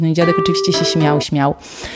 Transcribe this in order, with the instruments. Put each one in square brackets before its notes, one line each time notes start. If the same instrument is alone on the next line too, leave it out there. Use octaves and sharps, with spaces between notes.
[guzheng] G4
E4
B3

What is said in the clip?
No i dziadek oczywiście się śmiał, śmiał.